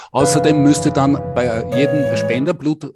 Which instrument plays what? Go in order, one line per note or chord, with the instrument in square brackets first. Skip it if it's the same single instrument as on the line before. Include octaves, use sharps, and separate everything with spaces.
[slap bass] F1 G2 D4 [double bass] C#3 E3 [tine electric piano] B4 F5
[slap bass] B2 D3 G#3 [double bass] D#3 [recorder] C#5
[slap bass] A2 [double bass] E3 G#3